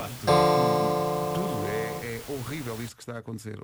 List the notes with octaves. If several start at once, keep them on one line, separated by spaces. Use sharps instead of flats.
D3 F3